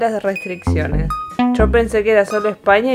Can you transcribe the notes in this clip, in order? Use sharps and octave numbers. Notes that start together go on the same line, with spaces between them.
D#7
F2
G1
D#6
B3
C2
D#6